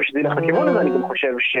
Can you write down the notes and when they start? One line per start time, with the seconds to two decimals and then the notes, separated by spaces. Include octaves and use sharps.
0.23 D3
0.37 E3
0.52 F3
0.66 F3
0.80 F#3